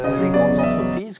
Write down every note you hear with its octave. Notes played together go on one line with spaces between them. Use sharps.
C#3 D#5
F#3
B3 D5
E2
D#5
C#3 E5
F#3